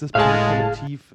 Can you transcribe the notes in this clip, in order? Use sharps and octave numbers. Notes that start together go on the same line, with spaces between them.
F#1 A2 G#3 G#4 F5 A5